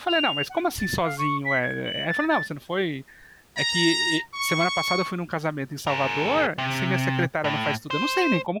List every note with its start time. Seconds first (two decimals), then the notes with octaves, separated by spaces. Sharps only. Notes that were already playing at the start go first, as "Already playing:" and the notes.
0.08 F7
0.49 F#5
0.78 A6
1.03 F5
1.18 C#6
1.44 B6
1.62 G#6
1.85 F#7
2.08 A6
2.29 A6
3.58 A#5
4.35 C#6
5.87 G#4 A#4
6.58 C3
7.44 A2
7.90 C5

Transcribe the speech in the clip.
falei, não, mas como assim sozinho? É? Aí ele falou, não, você não foi é que semana passada eu fui num casamento em Salvador e se minha secretária não faz tudo, eu não sei nem como